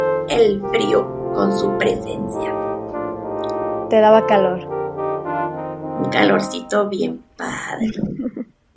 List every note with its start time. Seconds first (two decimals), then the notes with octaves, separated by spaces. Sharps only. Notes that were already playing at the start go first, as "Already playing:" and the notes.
Already playing: F2 D#3 A4 C5
0.60 D2 C3 F3 G4 A#4
1.18 F4 A4
1.76 A#1 A2 F3
2.34 D#4 G4
2.92 A#1 A2 F3 D4 F4
3.21 D#4 G4
4.08 F2 D3 F3 A4 C5
4.67 G4 A#4
4.95 D#4 G4
5.24 F2 D#3 D4 F4
5.53 C4 D#4
5.82 C4 D#4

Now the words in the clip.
el frío con su presencia. Te daba calor. Un calorcito bien padre.